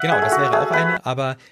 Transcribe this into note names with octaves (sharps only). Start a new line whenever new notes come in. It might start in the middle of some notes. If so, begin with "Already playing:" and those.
Already playing: E5 F#5
G#4
A3
F#4
A3 G#4
B4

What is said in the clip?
Genau, das wäre auch eine, aber